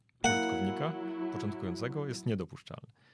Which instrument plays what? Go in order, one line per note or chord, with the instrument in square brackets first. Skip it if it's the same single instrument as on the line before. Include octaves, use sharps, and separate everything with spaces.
[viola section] F#3 E4 [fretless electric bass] A#3 [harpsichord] F#5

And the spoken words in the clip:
użytkownika początkującego jest niedopuszczalne.